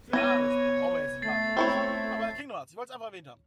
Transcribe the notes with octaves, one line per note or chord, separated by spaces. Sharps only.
E3 B3 C#5 G#6 A#6 D#7
A3 A6 C7
C4 E4 C#5